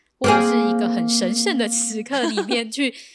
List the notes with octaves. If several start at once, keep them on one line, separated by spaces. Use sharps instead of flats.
A#3 C4 G#4